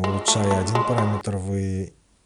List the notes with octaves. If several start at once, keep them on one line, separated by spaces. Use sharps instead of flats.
G#3
A3
A3
G#3
G#3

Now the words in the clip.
Улучшая один параметр, вы